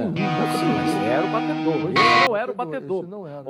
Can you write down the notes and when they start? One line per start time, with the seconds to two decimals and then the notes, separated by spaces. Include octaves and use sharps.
0.17 D#3 B3
1.96 B3 F4 C#6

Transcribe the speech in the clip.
nenhum. Não, Nunca sim, perdeu. mas era o batedor. Pois esse é, não era o batedor, esse não era.